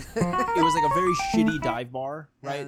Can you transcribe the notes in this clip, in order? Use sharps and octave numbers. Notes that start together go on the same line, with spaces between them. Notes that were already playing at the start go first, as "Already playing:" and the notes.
F3
F#4
A#4
B5
A#5
C#5
D6
G5
A3
F#6
E4